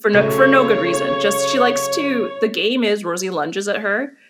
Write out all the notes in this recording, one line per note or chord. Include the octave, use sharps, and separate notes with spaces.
C#3 F#3 A3 C#5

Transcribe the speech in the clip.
for no for no good reason. Just she likes to. The game is Rosie lunges at her,